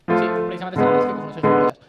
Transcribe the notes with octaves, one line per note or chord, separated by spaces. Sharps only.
F3 A3 F4
D3 G#3 B3
D3 G#3 B3